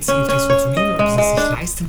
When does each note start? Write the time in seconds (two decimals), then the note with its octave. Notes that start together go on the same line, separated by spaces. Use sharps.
0.08 C#4
0.29 C#4
0.50 C#5
0.77 D#5
0.99 G#3
1.18 G#3
1.37 D4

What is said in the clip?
CFDs funktionieren und ob Sie es sich leisten